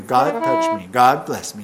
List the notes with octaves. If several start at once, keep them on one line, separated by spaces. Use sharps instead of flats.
C#4
D4
A#3
E4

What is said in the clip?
God touch me. God bless me.